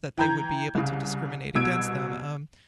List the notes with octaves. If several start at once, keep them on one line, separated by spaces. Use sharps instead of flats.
E3 G5 A#5 G6 G#6
C2 C#3
C2 B2 E6 G#6 D7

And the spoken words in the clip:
that they would be able to discriminate against them. Um,